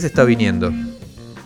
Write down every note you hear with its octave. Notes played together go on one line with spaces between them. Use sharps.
F3 A#3